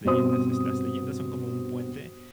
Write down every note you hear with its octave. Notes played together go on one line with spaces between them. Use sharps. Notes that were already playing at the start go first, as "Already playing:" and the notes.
G2 B2 C4 F#4 C5 D#6